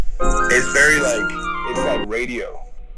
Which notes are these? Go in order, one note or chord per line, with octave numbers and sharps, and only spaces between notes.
F3 G#3 C4 F4 C5 D#6
G6
F6
F3 A#3 D#4
D#6
D6
C6
A#5
G2 F3 C4 G4 C5